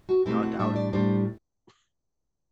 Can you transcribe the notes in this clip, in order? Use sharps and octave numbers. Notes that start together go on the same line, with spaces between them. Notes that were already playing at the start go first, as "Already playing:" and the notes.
F#4
B2 A3 C4 E4 G4
F#5
A2 G3 D4 E5
D5
A2 G3 D4 C5